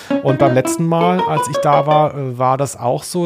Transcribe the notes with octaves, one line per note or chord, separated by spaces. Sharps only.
C#4
D#4
E4
D#4
E4
A4
A#4
B4
C#5
C#5
D5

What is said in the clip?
Und beim letzten Mal, als ich da war, äh, war das auch so.